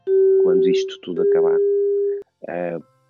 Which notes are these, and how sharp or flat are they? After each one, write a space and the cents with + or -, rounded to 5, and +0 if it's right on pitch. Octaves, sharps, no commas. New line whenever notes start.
G4 -35
G4 +45